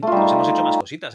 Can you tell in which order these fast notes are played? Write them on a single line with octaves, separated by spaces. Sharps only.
A3 F4 G3 D#4